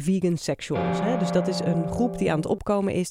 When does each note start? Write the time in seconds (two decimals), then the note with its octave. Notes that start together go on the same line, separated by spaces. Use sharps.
0.75 F3 G4 D5 F5 G#5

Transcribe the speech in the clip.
vegan sexuals. Hè? Dus dat is een groep die aan het opkomen is.